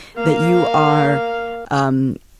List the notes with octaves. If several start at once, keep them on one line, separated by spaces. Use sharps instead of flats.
A#3 F5